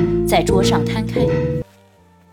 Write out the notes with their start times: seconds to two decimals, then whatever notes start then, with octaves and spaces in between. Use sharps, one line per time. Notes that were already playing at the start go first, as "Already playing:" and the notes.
Already playing: A1 A2 E3 F4
0.49 A#1 A#2 A#4
1.16 D#2 C#3 E3 B4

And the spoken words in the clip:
在桌上摊开。